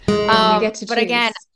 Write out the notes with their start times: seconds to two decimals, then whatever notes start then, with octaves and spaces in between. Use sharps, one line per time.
0.08 G#3
0.32 F#3